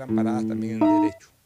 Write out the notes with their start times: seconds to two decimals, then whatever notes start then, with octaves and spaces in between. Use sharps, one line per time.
0.09 A2
0.81 D#4 E5 A#5